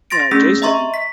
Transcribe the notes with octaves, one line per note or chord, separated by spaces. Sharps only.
C6 A6 A#6 D7
A3 C#4 G#4 E6 A#6
D#5 E5 A#5 C6 C#6
B6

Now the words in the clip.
uh, Jason